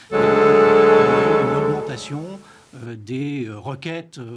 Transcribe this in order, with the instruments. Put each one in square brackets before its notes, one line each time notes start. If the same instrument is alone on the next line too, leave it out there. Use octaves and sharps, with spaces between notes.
[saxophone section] D2 F#3 G#3 A4